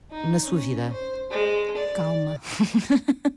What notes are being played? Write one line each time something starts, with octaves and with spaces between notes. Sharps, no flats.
D#4
C#4
C5
G#3
D5